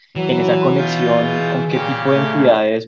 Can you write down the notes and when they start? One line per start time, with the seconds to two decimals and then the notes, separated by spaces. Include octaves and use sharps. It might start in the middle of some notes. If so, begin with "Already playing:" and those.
0.16 E3 F#3
0.78 B2 F4 G6
1.19 G#4
1.73 A#2 C#3 G4
2.15 A3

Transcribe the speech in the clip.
En esa conexión, ¿con qué tipo de entidades